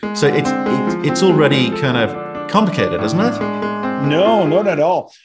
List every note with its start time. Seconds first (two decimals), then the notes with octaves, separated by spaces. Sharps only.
0.03 G#3
0.24 D3
0.45 C4
0.66 G#3
0.87 F3
1.08 C4
1.29 G#3
1.51 F3
1.72 A4
1.92 D3
2.14 D4
2.35 D4
2.57 D4
2.77 D4
2.99 A2
3.19 D4
3.41 G#3
3.62 G#3
3.83 C4
4.04 G#3
4.25 F4
4.46 G#4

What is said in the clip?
So it's, it's, it's already kind of complicated, isn't it? No, not at all.